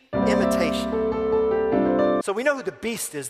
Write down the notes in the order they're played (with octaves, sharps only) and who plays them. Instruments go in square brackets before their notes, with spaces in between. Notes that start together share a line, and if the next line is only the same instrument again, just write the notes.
[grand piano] C2 C3 G3 A#3 D5
C5
D5
E5
A4
A4
A4
G4
C3 G3 D4 F4 A4
C5
D5